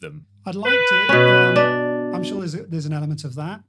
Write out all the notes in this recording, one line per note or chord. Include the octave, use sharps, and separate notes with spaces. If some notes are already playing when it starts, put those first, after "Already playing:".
B4
B2 C#4
D4